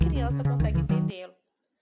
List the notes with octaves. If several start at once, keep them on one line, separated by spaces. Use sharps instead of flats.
C#2 E3
C#3
C#3
C#3
C#2 D#3
C#3 E3
D#3 F#3